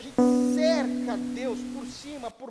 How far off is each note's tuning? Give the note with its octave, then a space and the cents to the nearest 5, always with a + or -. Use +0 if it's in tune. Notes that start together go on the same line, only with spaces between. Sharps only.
B3 +0 D4 -40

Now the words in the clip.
gente cerca Deus por cima, por